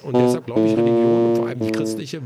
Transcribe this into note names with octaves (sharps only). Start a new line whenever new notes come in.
B2
A2
A#2
A2